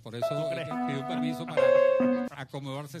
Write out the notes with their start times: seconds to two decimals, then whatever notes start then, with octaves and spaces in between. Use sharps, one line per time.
0.22 E5
0.71 B3
1.57 C5 C#5
2.00 B3